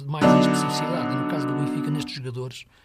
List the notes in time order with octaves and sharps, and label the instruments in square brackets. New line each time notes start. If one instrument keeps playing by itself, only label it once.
[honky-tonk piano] D3 F#3 B3 D4 D#4